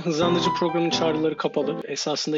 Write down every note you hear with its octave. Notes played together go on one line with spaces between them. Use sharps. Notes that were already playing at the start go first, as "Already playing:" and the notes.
C2 C3 E3 B3 C6
B5
G5
C2 C3 G3 B3
E3 A3 C4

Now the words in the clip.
hızlandırıcı programın çağrıları kapalı. Esasında